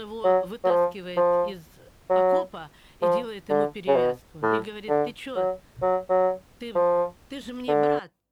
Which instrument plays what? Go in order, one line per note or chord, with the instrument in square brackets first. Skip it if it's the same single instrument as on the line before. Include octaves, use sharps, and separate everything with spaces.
[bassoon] F#3
F#3
F3
F3
F#3
F3
D3
C#3
B2
A2
D3
F#3
F#3
F#3
F3
D3